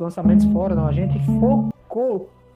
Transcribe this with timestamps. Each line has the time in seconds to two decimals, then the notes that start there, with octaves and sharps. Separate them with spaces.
0.24 D#2 G#3
0.51 D#2
0.76 C#3
1.02 C#3
1.28 C#2 A3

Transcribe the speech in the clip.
lançamentos fora, não. A gente focou